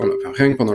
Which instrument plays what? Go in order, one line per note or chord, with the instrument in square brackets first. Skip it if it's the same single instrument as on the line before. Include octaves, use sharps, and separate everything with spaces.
[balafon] G4